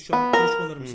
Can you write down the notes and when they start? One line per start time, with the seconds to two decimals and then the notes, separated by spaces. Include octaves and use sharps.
0.13 B3
0.33 A#4